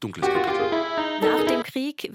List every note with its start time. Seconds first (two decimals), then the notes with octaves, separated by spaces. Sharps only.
0.22 F#4 G4
0.35 F4
0.47 F4 G4
0.60 G#4
0.72 E4
0.98 D#4
1.22 D#4 A4
1.39 G#4
1.47 E4